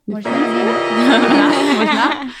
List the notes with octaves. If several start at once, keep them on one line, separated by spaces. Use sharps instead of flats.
A#2 C#3 E3 G3 D#5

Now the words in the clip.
Možná, Dido? Možná, možná.